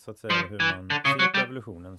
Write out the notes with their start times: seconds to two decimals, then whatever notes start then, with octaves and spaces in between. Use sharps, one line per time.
0.30 F3
0.60 E3
0.90 D3
1.05 C#3
1.19 F#3
1.34 G3